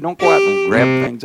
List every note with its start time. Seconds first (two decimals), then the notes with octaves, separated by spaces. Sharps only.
0.20 G4
0.74 C3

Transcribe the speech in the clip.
don't go out and grab things